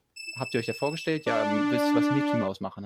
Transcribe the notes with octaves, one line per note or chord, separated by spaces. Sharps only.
E7
D4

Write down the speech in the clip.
habt ihr euch ja vorgestellt? Ja, willst du was Mickey Mouse machen?